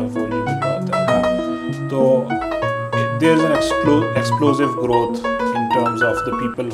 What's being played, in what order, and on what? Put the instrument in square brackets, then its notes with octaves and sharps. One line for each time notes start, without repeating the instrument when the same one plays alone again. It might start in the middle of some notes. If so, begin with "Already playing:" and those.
Already playing: [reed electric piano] B3
[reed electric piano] E4 [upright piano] C#5
[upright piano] B4
[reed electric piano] C#3 [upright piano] F#5
[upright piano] E5
[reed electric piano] F#3
[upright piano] E5
[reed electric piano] B3 [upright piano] D#5
[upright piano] D#5
[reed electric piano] E4
C#3
A#3
[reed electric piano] E4 [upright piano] F#5
[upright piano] E5
D#5
[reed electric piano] A#2 [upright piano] C#5
[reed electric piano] A#2 [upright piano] C#5
[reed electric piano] A#3 [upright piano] B4
[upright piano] C#5
[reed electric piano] E4 [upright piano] D#5
[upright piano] C#5
[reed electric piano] A#2 [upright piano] B4
[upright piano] C#5
[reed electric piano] A#2 [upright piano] C#5
[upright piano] B5
[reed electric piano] E4 [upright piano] C#6
[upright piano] C#6
[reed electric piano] B4
[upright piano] A#5
[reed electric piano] A#3
[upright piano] C#5
[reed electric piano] A#3 [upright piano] B4
[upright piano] G#5
[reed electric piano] E4 [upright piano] A#5
[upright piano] E6
[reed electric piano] B4 [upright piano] F#6
[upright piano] E6
[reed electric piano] A#3 [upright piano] C#6